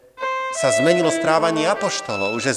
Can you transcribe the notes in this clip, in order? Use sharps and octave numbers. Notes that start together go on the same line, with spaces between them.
C5
E5
E4
A3
G4
E6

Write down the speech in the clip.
sa zmenilo správanie apoštolov, že